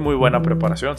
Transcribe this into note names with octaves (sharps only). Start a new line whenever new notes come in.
C#3
D3
F3
E3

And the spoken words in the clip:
muy buena preparación.